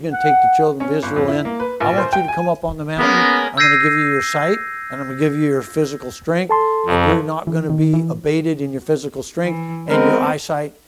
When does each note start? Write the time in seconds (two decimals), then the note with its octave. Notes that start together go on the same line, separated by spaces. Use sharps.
0.13 F#5
0.80 C#4
1.03 G1
1.16 F2
1.28 E4
1.45 A#3
1.60 B4
1.80 A#1
1.98 C5
2.13 G5
2.28 G#5
2.98 G#3 A#3 B3 C#4
3.57 E6 G6 G#6 A#6 C7 D#7
6.49 A4 A5 C6
6.86 F2
7.47 E3
7.70 D#3
7.93 E3
9.44 E3
9.90 G#3 B3 C4 A#4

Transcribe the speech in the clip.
going to take the children of Israel in. I want you to come up on the mountain. I'm going to give you your sight, and I'm going to give you your physical strength, and you're not going to be abated in your physical strength and your eyesight